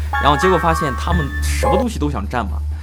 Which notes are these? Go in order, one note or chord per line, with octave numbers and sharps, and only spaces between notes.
G#5 C#6 F6 G#6 A6
C#6 D6 E6 G6 A#6
D2 A6
C5 C#5 G#5 C6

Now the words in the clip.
然后结果发现他们什么东西都想占嘛，